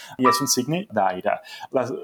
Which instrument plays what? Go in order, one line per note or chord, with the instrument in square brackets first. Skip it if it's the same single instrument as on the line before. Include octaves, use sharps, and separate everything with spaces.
[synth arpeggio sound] B5 D6 E6 A#6